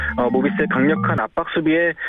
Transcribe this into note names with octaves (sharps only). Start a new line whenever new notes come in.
A3
A3
G3
F3
G3
A#2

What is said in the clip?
어, 모비스의 강력한 압박 수비에